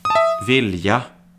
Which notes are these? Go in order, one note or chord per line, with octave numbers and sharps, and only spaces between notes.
D#6
A5
E5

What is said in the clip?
vilja